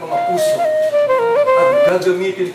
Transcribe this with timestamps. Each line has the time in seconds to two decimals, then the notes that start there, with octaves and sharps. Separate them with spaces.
0.10 F5
0.37 D#5
0.57 F5
0.65 D#5
0.91 D5
1.08 C5
1.19 A#4
1.36 D5
1.46 C5
1.73 D5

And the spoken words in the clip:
mga puso at gagamitin